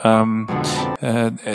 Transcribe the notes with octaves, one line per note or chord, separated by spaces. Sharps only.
C#6
F2 G#2 B2 D3 F3
C4 D5 G5 A5 B5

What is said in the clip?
Ähm, äh, äh,